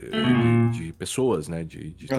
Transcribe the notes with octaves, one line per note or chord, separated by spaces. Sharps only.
A3
B2
A#2